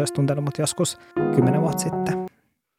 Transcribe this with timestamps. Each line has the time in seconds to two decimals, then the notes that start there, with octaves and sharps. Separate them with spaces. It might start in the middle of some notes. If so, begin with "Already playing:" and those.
Already playing: F4
1.16 D#3 G#3 B3 F4
1.37 F4
1.42 F#3 F#4
1.67 F#3 F#4
1.92 F#3 F#4
2.09 F#4